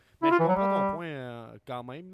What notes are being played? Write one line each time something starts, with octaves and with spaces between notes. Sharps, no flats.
E4
F4
E3
F#3
G3